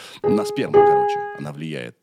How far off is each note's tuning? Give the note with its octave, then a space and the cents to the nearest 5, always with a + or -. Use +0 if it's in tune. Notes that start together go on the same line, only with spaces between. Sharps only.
G#4 +0
G#4 -20